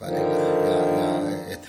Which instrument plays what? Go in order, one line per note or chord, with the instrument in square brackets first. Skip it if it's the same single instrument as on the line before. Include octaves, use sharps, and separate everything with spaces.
[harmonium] D3 D#3 F3